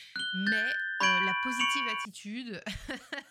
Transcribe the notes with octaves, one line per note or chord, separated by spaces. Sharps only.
F#6 G7
G6 A6
B5 C#6 G6 G#6 D7 F#7
C#6 C#7 D7 F7 F#7